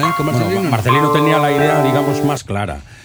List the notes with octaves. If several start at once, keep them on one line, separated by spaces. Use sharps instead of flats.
F5 C#6
D3 C6 D6
G4 E5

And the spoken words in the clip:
¿eh? Con Bueno, Marcelino no. Marcelino tenía la idea, digamos, más clara.